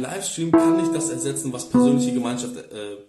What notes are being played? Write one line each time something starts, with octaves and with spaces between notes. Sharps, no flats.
E4
B3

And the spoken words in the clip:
Livestream kann nicht das ersetzen, was persönliche Gemeinschaft äh,